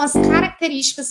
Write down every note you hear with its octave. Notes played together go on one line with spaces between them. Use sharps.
G1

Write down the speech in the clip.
as características